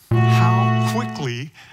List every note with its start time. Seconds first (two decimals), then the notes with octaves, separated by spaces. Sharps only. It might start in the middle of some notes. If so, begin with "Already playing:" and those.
0.11 A#2 A3 F#4